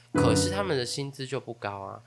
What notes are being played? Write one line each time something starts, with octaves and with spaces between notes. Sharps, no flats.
F#2 D3 B4